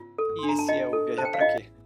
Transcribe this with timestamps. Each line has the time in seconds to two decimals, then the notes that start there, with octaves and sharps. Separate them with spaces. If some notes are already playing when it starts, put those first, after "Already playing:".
Already playing: F4
0.18 A4
0.39 D4 C6
0.49 A#5
0.59 A5
0.68 F4 D#5 G5
0.93 A4
1.18 C5 A5
1.25 G5
1.34 F5
1.41 F4 D#5 G5